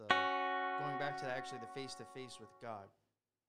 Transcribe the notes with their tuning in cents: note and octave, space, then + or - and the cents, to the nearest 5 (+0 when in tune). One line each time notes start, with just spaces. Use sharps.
C#4 -10 F#4 +5